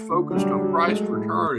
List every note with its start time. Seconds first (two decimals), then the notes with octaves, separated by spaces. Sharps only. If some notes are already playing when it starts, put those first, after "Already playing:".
Already playing: A3
0.11 D3
0.31 F#3
0.36 G3 D4
0.62 F#3
0.87 G#3 A3
1.13 A2